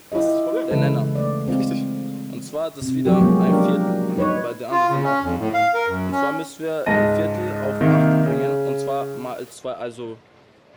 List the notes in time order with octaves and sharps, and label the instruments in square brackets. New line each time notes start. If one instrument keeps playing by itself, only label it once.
[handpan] E4 F4 G4 D#5
C#3 E3 G#3 A4 B4 E5
A3 D5
G#3 C4 F4
C3
F3 F#3 F#4 G4
G#3 A#3 B3 C#4
A#3 D4 G4 A#4
D#4 B4 C#5
[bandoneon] F4
C#3
C#4
F2
A2
F5
A#4
F#2
C#4
[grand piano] C#2 G#2 D#5 A5 A#6 D#7
C3 D#3 A#3
C#3